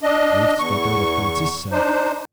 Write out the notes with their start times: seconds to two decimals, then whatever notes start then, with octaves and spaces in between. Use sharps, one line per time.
0.03 D4 D#5
0.58 E2 C#6
1.72 D4 D#4 C5